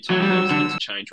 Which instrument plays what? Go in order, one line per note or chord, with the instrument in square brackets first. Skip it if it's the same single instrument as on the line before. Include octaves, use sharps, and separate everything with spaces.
[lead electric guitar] F#3 [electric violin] E6
[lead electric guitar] G3
F#3
D3